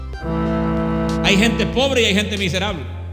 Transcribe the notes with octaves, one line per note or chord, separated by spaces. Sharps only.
E3 A3